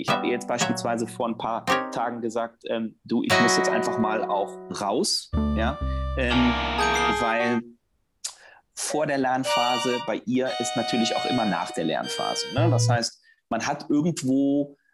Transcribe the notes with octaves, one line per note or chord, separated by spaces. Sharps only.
G3 B3 F#4 E5
A#2 F#3 C#5 E5
C4 D#4 G4 A#4 C#5
F#3 E4 F#4 D#5
D2 A3 D5
C2
E2 A#3 D4 G#5
G#4 A5 G6 D7
D#6 C7 G7
F#4
C#5 E5 F5
D5 F5 A#5 D6 F#6
D#5 F#5
A#4 G6
A#2 B4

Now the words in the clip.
Ich habe ihr jetzt beispielsweise vor ein paar Tagen gesagt, ähm, du, ich muss jetzt einfach mal auch raus, ja, ähm, weil vor der Lernphase bei ihr ist natürlich auch immer nach der Lernphase. Ne? Das heißt, man hat irgendwo